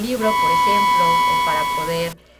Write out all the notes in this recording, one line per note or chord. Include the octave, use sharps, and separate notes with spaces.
B5 C#6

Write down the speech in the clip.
libro, por ejemplo, o para poder